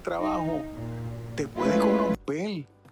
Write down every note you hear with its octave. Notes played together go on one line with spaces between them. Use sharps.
D#4
A#2
G#3 A3 C#4 E4 F4 B4